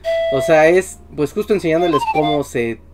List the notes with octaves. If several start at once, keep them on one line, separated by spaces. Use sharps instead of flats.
E5
F5
C6
A#5
A5
G5
F5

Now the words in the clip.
o sea, es pues justo enseñándoles cómo se,